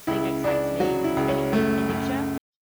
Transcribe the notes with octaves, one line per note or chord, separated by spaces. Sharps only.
C#2 E4
C#2 D4
F#3 F#4
E4
C#2
C#4
F#2 A3
F#2